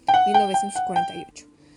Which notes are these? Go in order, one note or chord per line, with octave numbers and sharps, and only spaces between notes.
G5
F#5
G5
G5
F#5
G5